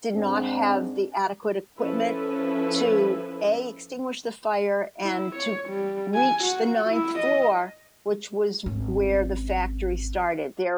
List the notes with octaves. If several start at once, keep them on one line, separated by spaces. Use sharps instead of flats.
G#2 C4 D4
F3 C#4 E4 A4 B4 E5
E4
C#5
G3
G#5
F#4
E4
D#5
G#1 C#4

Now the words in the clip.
did not have the adequate equipment to a extinguish the fire and to reach the ninth floor which was where the factory started. Their